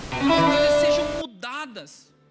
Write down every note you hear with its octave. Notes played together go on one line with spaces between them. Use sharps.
B2
C#4
E4
E3
D4